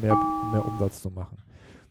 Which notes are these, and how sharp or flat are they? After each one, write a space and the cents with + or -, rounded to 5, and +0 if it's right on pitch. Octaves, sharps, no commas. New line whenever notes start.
D#4 +15 G5 +45 D6 -25